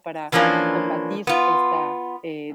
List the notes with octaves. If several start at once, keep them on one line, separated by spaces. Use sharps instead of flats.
E3 F3 A#3 C#4 D4
B3 F4